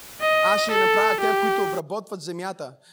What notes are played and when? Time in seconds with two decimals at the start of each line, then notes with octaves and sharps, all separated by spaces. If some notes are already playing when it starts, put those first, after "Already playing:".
0.21 D#5
0.72 A4
1.21 G4